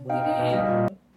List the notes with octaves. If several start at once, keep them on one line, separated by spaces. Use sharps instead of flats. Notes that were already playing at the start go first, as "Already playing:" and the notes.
D#4 F5 G5
D#4
B2
G3 D#5 F5
A#2